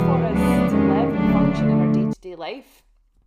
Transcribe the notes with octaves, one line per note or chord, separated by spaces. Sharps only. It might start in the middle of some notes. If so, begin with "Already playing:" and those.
Already playing: E2 B2 G3 B3
D2 C#3 F#3 B3 D4
F2 C3 D#3 G#3 C#4
D2 C#3 F#3 A3 D4
D3 F3 A3